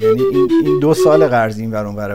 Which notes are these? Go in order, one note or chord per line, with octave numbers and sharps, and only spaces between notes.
A4
G4
F#4
E4
F#4
F#4
G4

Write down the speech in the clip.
یعنی این این دو سال قرض این ورون وره.